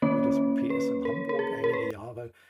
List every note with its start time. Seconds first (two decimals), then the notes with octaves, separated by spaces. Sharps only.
0.02 D#3 A#3 C#4 C#5
0.70 B4
1.05 A#4
1.29 A#4
1.39 G#4
1.64 A#4
1.73 B4